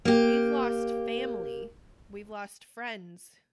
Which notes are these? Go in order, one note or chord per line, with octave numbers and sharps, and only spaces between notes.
A#3 G4